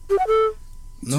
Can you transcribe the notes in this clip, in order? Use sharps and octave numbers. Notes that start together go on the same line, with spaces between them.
G4
F#5
A4